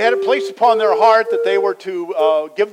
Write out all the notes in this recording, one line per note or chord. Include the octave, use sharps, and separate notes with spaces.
G4
A4
A#4
A4